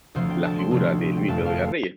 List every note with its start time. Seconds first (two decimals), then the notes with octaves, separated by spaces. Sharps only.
0.15 D2 C3 F3 A3 C4 C5
0.30 G5
0.44 A5
0.58 C6
0.71 D2 C3 F3 A3 C4
1.17 G5
1.28 F1 F2 F3 A3 C4 A5
1.46 F5